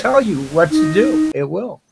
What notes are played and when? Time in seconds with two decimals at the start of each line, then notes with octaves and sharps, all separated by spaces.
0.71 D#4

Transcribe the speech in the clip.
tell you what to do. It will.